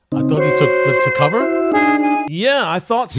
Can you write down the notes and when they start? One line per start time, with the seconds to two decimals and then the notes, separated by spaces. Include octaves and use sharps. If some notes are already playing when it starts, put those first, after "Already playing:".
0.12 C#3 C4 D#4
0.37 F#4 C5 C#5
1.40 E4 F#4 E5
1.72 D4 D#4 G#4
2.01 G#5